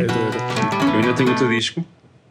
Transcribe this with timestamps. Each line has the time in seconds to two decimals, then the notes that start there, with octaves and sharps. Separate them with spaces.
0.09 B2 B3
0.32 B2
0.50 G3
0.56 A2 A3
0.72 G3
0.80 E3 C#4
0.87 B3
1.02 B2 B3
1.18 B3
1.26 B2 A3